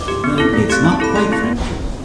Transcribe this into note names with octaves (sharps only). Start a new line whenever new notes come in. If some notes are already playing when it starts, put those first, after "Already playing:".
Already playing: D6
G4
B3
E4 A4
A3
C4 G4
C4
A5
E4 A4 B5
A3 C6
C4 E4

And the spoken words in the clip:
then it's not quite friendship.